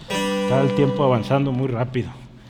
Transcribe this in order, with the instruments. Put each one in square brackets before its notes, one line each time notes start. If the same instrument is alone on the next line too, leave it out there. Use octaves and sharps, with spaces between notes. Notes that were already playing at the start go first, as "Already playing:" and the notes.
[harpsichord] G3 D4 [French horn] B4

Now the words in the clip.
Está el tiempo avanzando muy rápido.